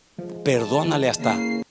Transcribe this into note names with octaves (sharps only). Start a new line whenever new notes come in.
F3 G#3
A5
E3
C#3 A#3 C7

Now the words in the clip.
perdónale hasta